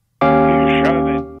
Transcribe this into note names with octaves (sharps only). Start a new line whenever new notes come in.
D#2 C#4 G4 F5 D6